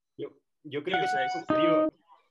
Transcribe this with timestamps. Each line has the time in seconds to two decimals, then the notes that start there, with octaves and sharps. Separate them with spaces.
0.94 F#5
1.50 D#4